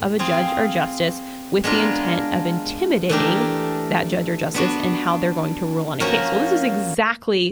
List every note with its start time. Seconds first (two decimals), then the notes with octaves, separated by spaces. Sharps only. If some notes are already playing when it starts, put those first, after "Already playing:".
Already playing: A2
0.19 C4 F4 G#4
1.64 G#3 B3 D4 F4 A#4
3.09 E3 A3 D4 G4 A#4
4.54 B3 D4 F#4
6.00 F3 A#3 C#4 F#4 A#4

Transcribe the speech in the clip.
of a judge or justice with the intent of intimidating that judge or justice and how they're going to rule on a case. Well, this is exactly